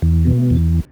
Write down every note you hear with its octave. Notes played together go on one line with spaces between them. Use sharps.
E2
B2
E2